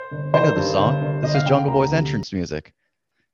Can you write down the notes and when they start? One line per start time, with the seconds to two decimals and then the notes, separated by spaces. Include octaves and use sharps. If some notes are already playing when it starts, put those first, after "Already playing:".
Already playing: C5
0.11 G1
0.34 D#3 C5
0.56 G2
0.79 G1
1.01 G1
1.23 G1 D#5
1.34 F5
1.46 D3 G5
1.68 D2 A#5
1.90 C3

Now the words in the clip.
I know this song. This is Jungle Boy's entrance music.